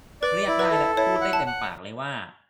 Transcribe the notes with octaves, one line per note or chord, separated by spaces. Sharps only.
B4 D5
E4
B4
A4
E4 C#5
F#5
A5
F#5